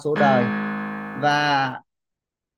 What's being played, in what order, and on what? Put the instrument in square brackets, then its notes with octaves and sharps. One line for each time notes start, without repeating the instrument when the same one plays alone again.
[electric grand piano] G#1 G#3 G#6